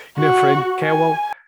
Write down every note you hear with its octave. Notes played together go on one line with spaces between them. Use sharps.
F#4
G#5